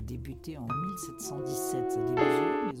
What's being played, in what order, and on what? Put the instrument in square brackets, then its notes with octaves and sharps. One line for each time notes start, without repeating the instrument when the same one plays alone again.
[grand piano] D#6
[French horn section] E4 F#4
[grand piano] D4 G#4 A4